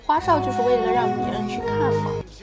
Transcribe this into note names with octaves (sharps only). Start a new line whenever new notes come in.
G#2 F#3 F#4
B2 G#3
G#2 D#3 G#3 A#4